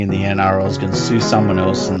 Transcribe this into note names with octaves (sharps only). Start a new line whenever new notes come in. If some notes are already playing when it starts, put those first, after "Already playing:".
B2 E3
C#3
B2 E3
E3 G#3
C#3 F#3
C#3 F#3
F#3 B3
G#3 C#4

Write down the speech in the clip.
in the NRL is going to sue someone else and